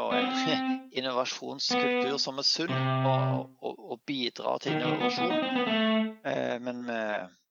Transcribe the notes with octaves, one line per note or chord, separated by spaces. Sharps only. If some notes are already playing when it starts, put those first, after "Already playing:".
B3
C4
B3
C3
D#3
D#3
B3
B3
D#4
C4
B3
A3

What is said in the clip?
en innovasjonskultur som er sunn, og, og, og bidra til innovasjon. Uh, men